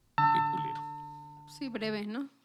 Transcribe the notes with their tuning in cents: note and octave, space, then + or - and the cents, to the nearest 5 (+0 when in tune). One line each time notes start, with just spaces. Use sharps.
D3 +0 A5 +40 E6 +0